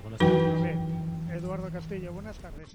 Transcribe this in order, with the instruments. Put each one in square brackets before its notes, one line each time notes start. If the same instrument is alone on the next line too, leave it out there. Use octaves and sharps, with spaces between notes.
[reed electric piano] F#2 E3 G5 [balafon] D#4 F#4 B4